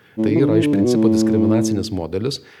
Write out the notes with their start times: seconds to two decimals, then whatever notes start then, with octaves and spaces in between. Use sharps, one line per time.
0.18 A2
0.29 D3
0.35 E3
0.39 D3
0.50 E3
0.62 D3
0.74 G2
0.84 B2
0.95 A2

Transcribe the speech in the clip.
Tai yra iš principo diskriminacinis modelis.